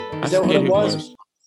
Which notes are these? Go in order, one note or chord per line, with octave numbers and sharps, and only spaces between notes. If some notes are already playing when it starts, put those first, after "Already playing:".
Already playing: A4 B4
D#3
F#3 B3 D#4
D#3